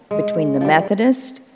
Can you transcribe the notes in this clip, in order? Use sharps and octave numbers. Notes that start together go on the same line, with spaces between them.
G#3
F3 G3